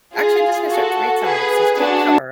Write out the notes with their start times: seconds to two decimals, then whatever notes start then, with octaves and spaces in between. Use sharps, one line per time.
0.14 F4 G#4
0.69 F#4 A4
1.23 G#4 B4
1.77 D4 F#4